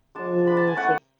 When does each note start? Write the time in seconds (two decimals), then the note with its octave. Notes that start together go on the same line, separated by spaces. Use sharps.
0.15 G#3 D4 A5
0.46 G#3 D4 B5
0.57 A5
0.67 G#5
0.76 A3 C#4 E4 F#5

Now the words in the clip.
Y sí,